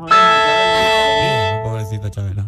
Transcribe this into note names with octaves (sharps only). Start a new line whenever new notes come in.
A4 E5 E6 G#6 A6